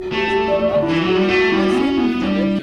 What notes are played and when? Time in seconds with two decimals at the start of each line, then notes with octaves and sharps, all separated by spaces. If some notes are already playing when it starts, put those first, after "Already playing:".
Already playing: F#4
0.12 A3 G4
0.28 G4
0.36 A4
0.48 D5
0.59 D5
0.71 D5
0.76 D3
0.82 E4
0.89 E3
1.02 F#3 F#4
1.15 G3
1.28 A3 F#4
1.52 G3 E4
1.63 F#4
1.73 C#4 E4
1.86 F#4
1.96 B3 E4
2.14 E4
2.22 G3 D4
2.37 E4